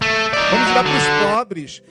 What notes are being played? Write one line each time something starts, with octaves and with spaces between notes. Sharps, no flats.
A3
D#4 D5
F#3
F#3
D3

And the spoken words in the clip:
Vamos dar para os pobres.